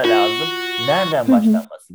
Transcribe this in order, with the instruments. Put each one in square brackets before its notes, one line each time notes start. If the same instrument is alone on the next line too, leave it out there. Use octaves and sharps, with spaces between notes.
[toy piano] F4 [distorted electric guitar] F#4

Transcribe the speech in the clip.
lazım. Nereden Hı-hı. başlanması